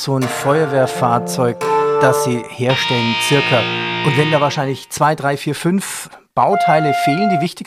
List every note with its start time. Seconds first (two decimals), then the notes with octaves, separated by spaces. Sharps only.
0.22 A#2 D3 D#3
0.95 F3
1.61 D3 G3 D4 A4
2.70 F3 A#4
6.51 F5